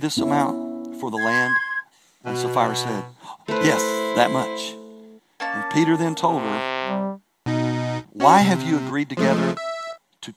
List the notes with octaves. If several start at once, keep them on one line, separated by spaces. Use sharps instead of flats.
B3 C#4 E4
C6 G#6
B2
A3 E4 B4 C5
A#3 C#4 A5
C3
G3
B2 D#4
C#4 F#4
C3
F3 G#3 A3
E5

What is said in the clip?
this amount for the land? And Sapphira said, Yes, that much. And Peter then told her, Why have you agreed together to